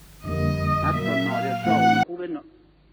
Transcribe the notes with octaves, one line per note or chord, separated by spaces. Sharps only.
F2 D3 G3 A#3 D#5
A#2 F#3 A#3 E5
F5
A2 E3 A3 C4 E4 F#5